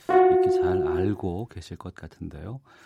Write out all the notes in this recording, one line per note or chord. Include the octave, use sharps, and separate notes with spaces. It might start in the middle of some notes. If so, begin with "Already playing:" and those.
F4 F#4